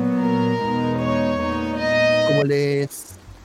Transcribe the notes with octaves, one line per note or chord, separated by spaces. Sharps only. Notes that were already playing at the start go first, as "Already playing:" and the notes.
Already playing: A#2 F#3 B3
A#4
E2 B2 G#3 B3 D#4
C#5
A#2 G#3 B3 D#4
D#5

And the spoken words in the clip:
Como les